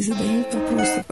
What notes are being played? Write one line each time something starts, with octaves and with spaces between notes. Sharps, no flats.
G#2 C4
D#4
C5 F#5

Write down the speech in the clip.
задают вопросов,